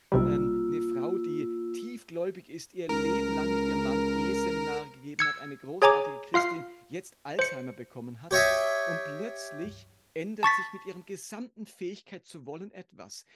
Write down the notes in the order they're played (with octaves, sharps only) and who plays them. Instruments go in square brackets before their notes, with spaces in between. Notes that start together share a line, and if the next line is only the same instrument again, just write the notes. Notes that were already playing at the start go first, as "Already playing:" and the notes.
[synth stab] B1 C3 G3 [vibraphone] A#3 F4 E6
[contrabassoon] C#2 [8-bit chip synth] A#4
[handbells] E6 G#6 C#7
G#4 C#5 G#5 A#5 D6
F4 F5 F6 C7
C5 C#7
[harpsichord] G4 C#5 D#5 E5
[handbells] A5 C#6 A6 B6